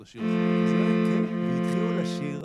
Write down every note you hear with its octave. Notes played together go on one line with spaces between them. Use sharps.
F3 A3
F3 A3